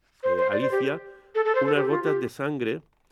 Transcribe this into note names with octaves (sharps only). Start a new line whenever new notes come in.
C5
C5
D5
C5
G4
A4
A4
C5
A4
G4
F4
G4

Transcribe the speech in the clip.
eh, Alicia unas gotas de sangre